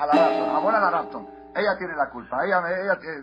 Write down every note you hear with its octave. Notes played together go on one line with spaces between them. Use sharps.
D4 D#4 G4 G#4 E5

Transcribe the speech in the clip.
a la Rapton, a la Rapton, ella tiene la culpa, ella, ella